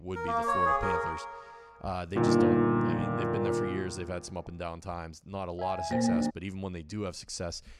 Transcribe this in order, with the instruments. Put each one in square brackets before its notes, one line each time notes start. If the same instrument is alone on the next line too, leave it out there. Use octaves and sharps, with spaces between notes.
[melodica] A#4
A#3
C#5
G#4
A#4
[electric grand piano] G1 A#2 D#3
[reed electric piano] E5 G#5
[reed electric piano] A#2 [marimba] A#3 C5
[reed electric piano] D#3 F#3 D4